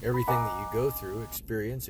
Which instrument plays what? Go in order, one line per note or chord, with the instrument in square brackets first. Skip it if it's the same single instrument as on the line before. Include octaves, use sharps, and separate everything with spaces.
[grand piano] B5
[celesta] A#4 D#5 G#5 D6 [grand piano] F#5 A#5